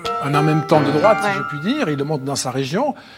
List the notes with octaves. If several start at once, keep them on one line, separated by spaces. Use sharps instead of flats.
A#4 F5 E6
G4
A2 D3 C4
G5 D6 F6 C7
E6